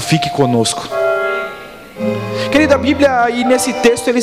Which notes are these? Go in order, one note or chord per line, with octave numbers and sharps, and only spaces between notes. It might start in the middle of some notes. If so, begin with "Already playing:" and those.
F5
G3 C#4 G#4 E5
A2 G3 A3 G#4 C5
F2
D#3 B3 D5 G5 E6